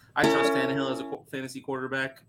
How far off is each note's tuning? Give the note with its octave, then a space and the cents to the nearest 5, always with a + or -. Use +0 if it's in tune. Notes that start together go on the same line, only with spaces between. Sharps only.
C#4 +5 E4 +25 A#4 -45